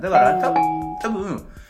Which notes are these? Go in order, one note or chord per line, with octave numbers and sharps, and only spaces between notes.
F#5
G#5